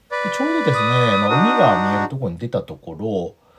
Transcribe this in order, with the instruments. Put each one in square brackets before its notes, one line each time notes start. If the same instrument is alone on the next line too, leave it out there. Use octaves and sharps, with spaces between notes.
[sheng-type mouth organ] B4 D5
[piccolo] D#6
[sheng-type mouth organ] D4 D#4 F#4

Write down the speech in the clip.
ちょうどですね、まあ、海が見えるところに出たところ、